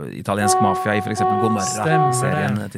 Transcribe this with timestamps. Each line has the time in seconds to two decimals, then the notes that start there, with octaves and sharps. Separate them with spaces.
0.42 F#4
1.17 F#4
1.91 F#4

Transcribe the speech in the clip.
italiensk mafia i f.eks. God morgen-serien.